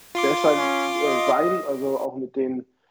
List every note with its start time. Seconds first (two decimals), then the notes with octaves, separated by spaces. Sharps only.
0.15 F4 C6 D6
0.57 C#4
1.05 D#5